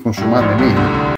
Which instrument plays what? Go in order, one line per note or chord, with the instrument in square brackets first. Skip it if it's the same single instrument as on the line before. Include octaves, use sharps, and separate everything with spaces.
[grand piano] G2
[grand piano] A2 [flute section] E4 G4 D5
[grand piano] A#1 A#2
C2 C3
D2 D3
D3